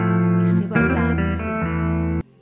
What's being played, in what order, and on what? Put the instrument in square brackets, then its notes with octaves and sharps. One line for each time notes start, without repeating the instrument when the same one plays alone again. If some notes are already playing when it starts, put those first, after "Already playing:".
Already playing: [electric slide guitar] A2 F3 A3
E2 E3 A#3
C4
A#3
G3
A3
E2 E3